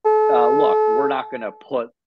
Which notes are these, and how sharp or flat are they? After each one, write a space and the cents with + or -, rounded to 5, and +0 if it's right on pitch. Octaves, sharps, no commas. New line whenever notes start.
A4 -35